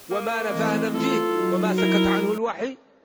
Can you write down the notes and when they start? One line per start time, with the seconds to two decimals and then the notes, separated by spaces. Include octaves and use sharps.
0.11 A#3
0.47 E3 G#3 A3 C4
0.94 F4 A4
1.27 F#3 D#4
1.78 E4 A#4